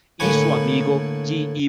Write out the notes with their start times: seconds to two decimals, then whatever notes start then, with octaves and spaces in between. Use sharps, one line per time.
0.20 A2 D3 A#3 B4 C#5 G#5